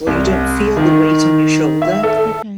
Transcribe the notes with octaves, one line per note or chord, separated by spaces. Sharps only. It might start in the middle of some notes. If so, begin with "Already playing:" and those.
C2
D#3
E5
A4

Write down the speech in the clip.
wall. You don't feel the weight on your shoulder. Okay.